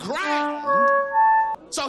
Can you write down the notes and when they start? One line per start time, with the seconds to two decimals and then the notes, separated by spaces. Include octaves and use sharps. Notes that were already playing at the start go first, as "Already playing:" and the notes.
0.24 D4
0.66 C#5
1.13 A5